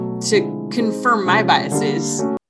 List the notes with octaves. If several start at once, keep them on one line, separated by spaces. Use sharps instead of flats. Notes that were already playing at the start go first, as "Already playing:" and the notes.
Already playing: B2 F#3 A3
D3 F3 G#3 C4 E4
G#3 C4 D#4 G#4
C3 F3 G#3 C#4
D3 G3 A#3
A3 C#4 F#4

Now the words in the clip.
to confirm my biases